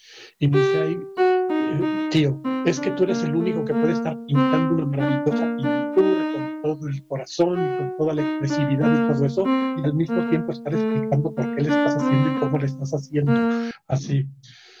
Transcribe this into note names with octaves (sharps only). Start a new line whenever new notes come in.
G4
F#4
D#4
D#4
C4
D4
A#3
A3
A#3
C4
D4
A#3
D4
D#4
F#4
D#4
D4
A#3
C4
A#3
A3
A#3
D4
C4
A#3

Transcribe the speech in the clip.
y me dice, ay, eh, tío, es que tú eres el único que puede estar pintando una maravillosa pintura con todo el corazón y con toda la expresividad y todo eso, y al mismo tiempo estar explicando por qué le estás haciendo y cómo le estás haciendo. Así.